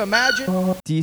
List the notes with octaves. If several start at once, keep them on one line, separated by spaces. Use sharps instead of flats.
F#6
F#3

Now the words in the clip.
imagine? die